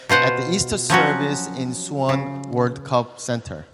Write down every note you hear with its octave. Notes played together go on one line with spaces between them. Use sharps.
B2 F4 C5 F#5
F3 F#3 C#4 F#4
C#3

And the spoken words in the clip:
at the Easter service in Suwon World Cup Center.